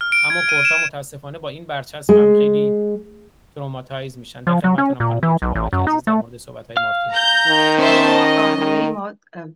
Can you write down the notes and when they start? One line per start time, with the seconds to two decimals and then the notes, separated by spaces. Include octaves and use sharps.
0.01 F6
0.12 D7
0.30 G#6
0.49 D#7
0.65 E7
2.09 G#3
4.47 F3
4.64 F#3
4.78 C#4
5.00 A#2
5.23 E3
5.42 B1
5.55 A1
5.73 F#2
5.87 D#4
6.07 A3
6.77 F5 F6
7.12 A#5 G6
7.47 D#3
7.78 C#4 C5 E5 A5
8.14 D#5
8.58 D#3